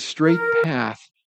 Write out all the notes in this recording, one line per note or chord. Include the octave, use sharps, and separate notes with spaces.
A#4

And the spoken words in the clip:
straight path,